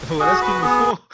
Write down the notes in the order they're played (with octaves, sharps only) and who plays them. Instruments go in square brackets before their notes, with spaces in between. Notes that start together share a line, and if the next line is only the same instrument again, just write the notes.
[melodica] F#4 G#4
F#4 B4
B3 G#4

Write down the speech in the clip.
voilà ce qu'il me faut.